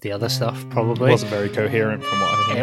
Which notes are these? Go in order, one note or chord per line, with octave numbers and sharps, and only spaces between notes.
C3
B2
G#3
C#3
D5